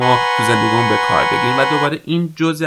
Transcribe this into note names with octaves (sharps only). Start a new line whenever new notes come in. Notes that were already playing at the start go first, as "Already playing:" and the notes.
B4 F#5 G#5 A#5 C6 C#6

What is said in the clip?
و تو زندگیمون به کار بگیریم. و دوباره این جزی